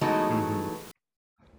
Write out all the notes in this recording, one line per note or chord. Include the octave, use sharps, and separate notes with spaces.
E3 F#3 G#3 A3 B3 D#4